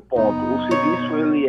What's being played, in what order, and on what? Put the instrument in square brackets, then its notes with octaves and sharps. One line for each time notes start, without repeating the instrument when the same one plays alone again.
[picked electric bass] F#1 [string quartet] B3 [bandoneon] D#4
[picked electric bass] B2 [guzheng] C#5